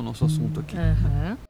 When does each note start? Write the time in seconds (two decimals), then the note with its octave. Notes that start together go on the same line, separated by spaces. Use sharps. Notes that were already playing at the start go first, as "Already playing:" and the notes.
0.22 D#3
0.83 G#1